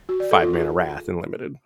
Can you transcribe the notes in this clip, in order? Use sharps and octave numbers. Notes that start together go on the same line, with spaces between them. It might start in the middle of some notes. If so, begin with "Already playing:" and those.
F#4
D5
A4
F4
G#4